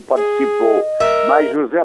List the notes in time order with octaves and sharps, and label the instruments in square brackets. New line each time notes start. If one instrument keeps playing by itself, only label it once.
[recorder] G#4
[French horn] D#5
[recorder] A#4 [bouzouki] E5